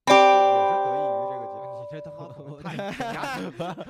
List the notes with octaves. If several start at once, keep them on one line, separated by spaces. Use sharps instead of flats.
C4 G4 D5 B5